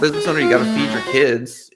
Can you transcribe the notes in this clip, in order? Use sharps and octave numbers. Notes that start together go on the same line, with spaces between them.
G#4
F#4
F4
A3
A2
F#4
C5